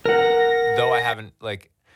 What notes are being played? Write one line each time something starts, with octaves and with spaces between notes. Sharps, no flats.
A#4 F#5 A#6